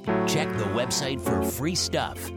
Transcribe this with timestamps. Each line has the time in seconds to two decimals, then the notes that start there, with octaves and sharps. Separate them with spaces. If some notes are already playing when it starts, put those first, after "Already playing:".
0.07 A2 F#3 A3
1.25 F#3 A3 C#4 F#4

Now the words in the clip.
Check the website for free stuff